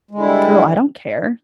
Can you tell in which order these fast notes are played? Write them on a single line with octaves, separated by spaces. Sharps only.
G#3 D3 E4 G3